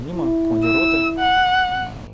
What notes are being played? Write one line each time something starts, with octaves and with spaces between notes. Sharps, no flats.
E4
E6
F#5